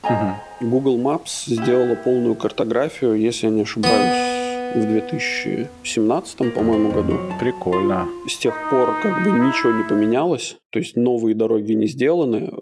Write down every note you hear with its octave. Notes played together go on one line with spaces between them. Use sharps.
C5 D#5 G#5 A#5
E4 G4
B3 D#6
A#3
F2
C4
F2
F#3
A5
F4
D#4
E4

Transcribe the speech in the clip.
Угу. Google Maps сделала полную картографию, если я не ошибаюсь, в 2017, по-моему, году. Прикольно. С тех пор как бы ничего не поменялось, то есть новые дороги не сделаны.